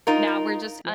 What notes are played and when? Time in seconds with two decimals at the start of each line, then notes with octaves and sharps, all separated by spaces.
0.07 D#4 F4 A#4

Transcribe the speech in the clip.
Now we're just yeah.